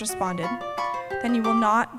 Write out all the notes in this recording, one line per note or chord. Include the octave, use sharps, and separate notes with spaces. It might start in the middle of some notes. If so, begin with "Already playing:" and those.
Already playing: D#5
F#4
C#5
F4 B5 C#6
D5
F4 B5 C#6
C5
G4
D#5
G4 C6 D6